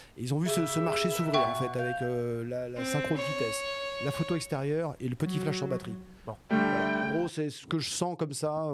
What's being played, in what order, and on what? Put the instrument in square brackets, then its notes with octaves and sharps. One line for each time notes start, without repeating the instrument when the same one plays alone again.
[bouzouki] C#3 G4 [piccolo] E5
[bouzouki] D#3 A#4 B4
[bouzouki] B2 [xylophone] E5 G5 C#6 [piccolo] F#5
[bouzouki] F5 [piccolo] G6
[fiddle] C4
C#5
[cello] F#3
[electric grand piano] D3 G3 [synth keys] A3 [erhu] G5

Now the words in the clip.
Et ils ont vu ce, ce marché s'ouvrir, en fait, avec euh, la, la synchro de vitesse, la photo extérieure et le petit flash sur batterie. Bon. Voilà. En gros, c'est ce que je sens comme ça.